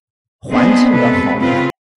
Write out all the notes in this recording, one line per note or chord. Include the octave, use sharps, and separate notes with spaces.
B3 C4 D4 G#4 C5 D#5
C3 G#3 A4 B4
C#3 C4 F4 B4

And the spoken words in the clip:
环境的好坏，